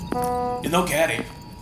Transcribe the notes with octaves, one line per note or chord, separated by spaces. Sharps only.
B3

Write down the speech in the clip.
E não querem.